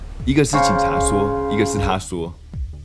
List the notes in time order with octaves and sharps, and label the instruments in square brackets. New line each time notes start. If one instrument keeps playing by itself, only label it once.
[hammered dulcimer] C#3 C5 F5 C#6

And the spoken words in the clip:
一个是警察说，一个是他说。